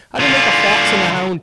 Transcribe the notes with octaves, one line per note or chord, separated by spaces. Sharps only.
D3 F4